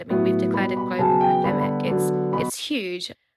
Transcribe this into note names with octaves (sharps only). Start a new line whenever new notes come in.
A2 F#3 B3
B2 G3 B3 B5
B5
C#3 F#3 B3 A5
G5
D3 G3 B3 B5
B5
D3 F#3 B3
B2 F#3 B5